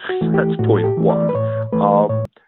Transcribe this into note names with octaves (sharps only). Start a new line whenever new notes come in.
F#4
E3 A3
G4
A2 F#4
A4
G4
E3 A3
D5
B4
A2 C#5
E3 A3 B4
A2 C#5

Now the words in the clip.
That's point one. Um,